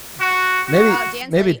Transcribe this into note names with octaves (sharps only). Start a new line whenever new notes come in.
F#4
F#4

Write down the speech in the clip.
D- Maybe Oh, maybe late.